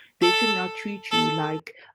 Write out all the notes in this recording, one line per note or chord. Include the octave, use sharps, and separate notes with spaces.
A4
A4